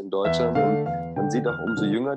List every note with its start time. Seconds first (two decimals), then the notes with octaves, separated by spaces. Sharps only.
0.25 E2 E5
0.55 D3 A3 F5
0.86 E2 F5
1.16 D3 A3 G5
1.47 E2 F6
1.67 F6
1.77 D3 F3 A3